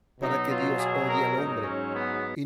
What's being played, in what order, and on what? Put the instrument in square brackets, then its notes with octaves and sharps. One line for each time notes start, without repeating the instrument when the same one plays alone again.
[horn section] B2 F#3 D#4
F4
G#4
A#4
G#2 F#3 D#4
C#4
B3